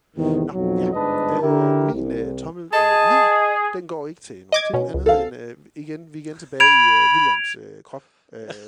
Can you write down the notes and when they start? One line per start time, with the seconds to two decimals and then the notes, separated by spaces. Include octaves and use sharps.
0.17 E2 G#2 C3 D#3
0.54 B1 F2 F#3
0.93 G1 G#2 D4 B4 D#5 A5
1.41 D3 E4 G4 A#4
1.93 C2
2.73 G#4 D#5 A5
4.52 D#5 D6 G#6
4.73 B2 C#4
4.94 C#2
5.06 A4 F5
6.60 B5 G#6 D7 F7